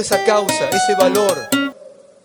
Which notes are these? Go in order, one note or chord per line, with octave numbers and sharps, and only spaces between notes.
G4
D#4
F#5
F2
A4
G#5
C#4